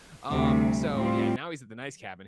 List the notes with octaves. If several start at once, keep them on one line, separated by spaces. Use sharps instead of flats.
D2 C3 G3
A2 G3 C4 F4